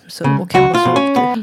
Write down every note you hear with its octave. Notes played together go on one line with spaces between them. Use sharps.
C#3
C#2 F#4
F4
B2
C#4
B3